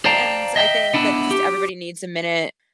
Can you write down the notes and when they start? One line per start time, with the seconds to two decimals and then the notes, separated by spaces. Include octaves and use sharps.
0.05 C5 D5 F5 G5 A5 A#5
0.56 D#5 E5 G5
0.94 B3 D4 E4
1.31 G4